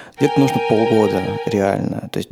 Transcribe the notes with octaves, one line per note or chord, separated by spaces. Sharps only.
A#4 G5 G#5